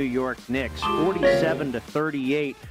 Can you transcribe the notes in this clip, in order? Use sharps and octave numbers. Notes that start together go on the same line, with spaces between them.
D#2
G#3 F4 G4 A5 C6 D6 D#6
E2 C#3 C4 A#4 C#5 F5 A#6 B6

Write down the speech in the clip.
York Knicks, 47 to 38.